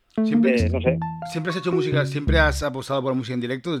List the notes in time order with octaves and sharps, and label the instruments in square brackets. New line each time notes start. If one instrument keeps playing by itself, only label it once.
[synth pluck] A3
A#3
F2
E3
A5
F5
C#6
F#4
C#3
C#2